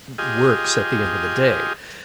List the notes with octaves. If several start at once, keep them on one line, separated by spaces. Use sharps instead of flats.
F4 G4 G#4 D#5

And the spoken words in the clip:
works at the end of the day.